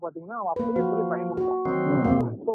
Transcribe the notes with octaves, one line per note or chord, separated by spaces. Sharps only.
A#3 B4
F3 F#4
F#4
D#3 F#3 C4
F2 A#3 C4